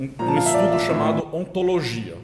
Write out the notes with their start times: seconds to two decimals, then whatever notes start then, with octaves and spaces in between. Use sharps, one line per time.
0.19 A#2 F3 A#5
0.28 A5
0.36 F5
0.46 E5
0.54 D5
0.73 E5
0.91 A2 E3